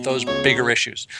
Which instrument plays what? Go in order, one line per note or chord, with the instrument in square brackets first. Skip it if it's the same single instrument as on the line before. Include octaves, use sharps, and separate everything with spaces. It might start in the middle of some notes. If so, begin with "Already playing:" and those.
Already playing: [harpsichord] B2
B3
[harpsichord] C#2 [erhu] C#5
[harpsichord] F#3